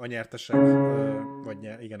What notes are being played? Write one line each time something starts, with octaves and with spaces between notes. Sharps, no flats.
C#3 C#4